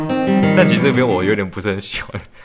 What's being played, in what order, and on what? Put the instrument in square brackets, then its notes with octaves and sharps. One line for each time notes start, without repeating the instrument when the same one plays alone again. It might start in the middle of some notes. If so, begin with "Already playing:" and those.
Already playing: [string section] D#3
[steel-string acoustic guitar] C4
[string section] F3 [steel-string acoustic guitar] G3
[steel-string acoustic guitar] D#3
G3
B2
B2
D4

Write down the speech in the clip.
但其实这边我有点不是很喜欢，